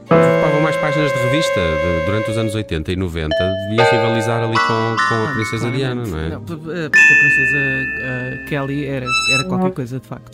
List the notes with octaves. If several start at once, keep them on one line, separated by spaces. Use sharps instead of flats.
E3 C5 C#5
E5
A#4 C#5 D#5 G5 A5 G6
B5 C#6 D6 E6 F#6 B6
C6 D6 E6 F#6 A6 A#6
C#7
A6 D#7 E7
E6
F#3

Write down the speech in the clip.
que ocupava mais páginas de revista de, durante os anos 80 e 90, devia rivalizar ali com, com a ah, Princesa Diana, não é? Não, eh, porque a Princesa uh, Kelly era, era qualquer coisa de facto.